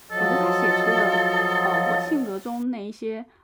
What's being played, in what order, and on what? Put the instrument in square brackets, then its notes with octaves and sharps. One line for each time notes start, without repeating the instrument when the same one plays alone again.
[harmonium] F3 F#3 D#5 [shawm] A4